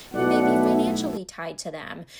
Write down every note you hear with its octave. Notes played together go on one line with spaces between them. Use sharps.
B1 B2 A3 E4 D5 F#5